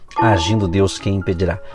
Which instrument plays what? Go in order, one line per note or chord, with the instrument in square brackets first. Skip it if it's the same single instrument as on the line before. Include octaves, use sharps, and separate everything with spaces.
[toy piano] E4 A5 D6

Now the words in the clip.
Agindo Deus Quem Impedirá.